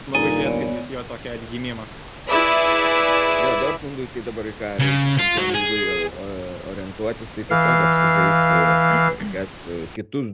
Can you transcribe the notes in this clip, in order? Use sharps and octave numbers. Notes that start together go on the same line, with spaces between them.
G2 A#2 D#3 D#4 A4 G#5 A#5
B3 C#5 D5
E4 G#4 B4 D5 E5
C#3
F4
F#3
G#4
E3 F5